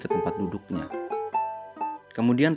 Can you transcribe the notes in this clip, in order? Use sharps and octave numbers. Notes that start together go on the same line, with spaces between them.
G#4 A4
C#4 D#4
F4 C5 G5
A4 G#5
E5 A5
D#4 A5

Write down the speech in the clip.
ke tempat duduknya. Kemudian